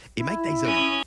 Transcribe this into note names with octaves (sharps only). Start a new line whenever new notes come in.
E4
C#4 D#6